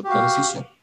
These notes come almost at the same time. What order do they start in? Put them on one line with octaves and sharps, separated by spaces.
G4 F#4 F5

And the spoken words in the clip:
Quero assistir.